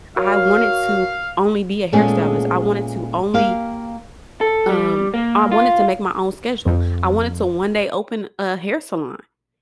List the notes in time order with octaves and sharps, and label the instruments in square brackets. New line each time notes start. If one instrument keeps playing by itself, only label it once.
[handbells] F#4 A#4 C#5 [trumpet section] F5
[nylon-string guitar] A#2 G#3 A3 B3 C#4 G#4
A#3 G4 F5
[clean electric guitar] A4
G3
A#3
F4
[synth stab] F2